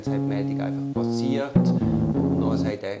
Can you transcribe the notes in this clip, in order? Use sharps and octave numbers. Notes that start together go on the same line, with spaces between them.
C#3
A#2
B2 F3 F#3 B3
G#1 D#2 A2
F2 C#3